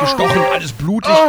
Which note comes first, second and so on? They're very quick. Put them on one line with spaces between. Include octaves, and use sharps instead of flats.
A#5 G4 G5 C5 C#5